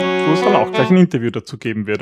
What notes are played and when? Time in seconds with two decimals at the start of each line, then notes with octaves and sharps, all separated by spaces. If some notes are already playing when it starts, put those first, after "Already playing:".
Already playing: F#3 C#4
0.42 B3
0.74 A3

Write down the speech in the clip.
wo es dann auch gleich ein Interview dazu geben wird.